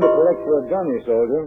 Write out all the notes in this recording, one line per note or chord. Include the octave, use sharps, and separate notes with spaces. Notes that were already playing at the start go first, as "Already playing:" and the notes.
E4 F4 G4 B4 D#5 C6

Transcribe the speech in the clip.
to collect for a gun he sold you.